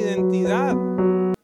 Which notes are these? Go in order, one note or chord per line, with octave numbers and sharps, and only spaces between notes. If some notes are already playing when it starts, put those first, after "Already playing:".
Already playing: F#3 B4
F#3
B4
B3
F#3